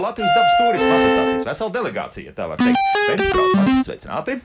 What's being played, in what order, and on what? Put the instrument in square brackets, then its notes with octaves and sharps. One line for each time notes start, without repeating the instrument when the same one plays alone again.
[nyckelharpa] F5
C4 A4
[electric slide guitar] B3
G5
G#4
G4
F#4
G3
C4